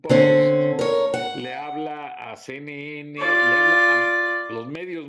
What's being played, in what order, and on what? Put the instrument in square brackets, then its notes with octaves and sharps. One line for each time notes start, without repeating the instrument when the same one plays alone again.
[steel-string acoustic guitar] D3 C4 C#4
A#4 C#5
F#5
[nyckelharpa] F4 D5